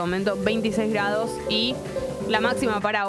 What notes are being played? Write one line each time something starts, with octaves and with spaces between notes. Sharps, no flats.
G3 B4
E2 C5
D3 C5
D2 B4
B2 A4
B2 C5
G1 D5
B3 C5
G2 B4
G2 C5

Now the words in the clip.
momento 26 grados y la máxima para